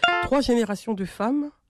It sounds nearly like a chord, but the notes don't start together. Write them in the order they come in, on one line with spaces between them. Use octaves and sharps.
F5 F4 A4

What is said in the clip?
trois générations de femmes